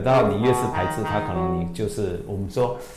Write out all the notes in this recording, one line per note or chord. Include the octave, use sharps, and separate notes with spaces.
C#3
B2
D#3
D#3
F#3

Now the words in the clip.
然后你越是排斥它，可能你就是我们说，